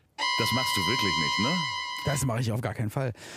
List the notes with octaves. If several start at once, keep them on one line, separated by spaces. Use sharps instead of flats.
B5 C6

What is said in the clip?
Das machst du wirklich nicht, ne? Das mache ich auf gar keinen Fall.